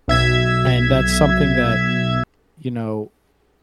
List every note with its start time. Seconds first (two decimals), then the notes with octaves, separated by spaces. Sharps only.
0.08 B1 E5 G#6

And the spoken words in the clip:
and that's something that you know